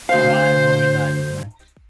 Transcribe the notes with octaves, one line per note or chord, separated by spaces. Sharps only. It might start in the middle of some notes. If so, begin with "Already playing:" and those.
D2 C5 F5